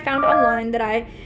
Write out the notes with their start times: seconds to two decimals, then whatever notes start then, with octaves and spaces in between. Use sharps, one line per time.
0.14 F6
0.18 D6
0.23 D#5
0.27 F5
0.32 G#6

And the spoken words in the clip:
found online that I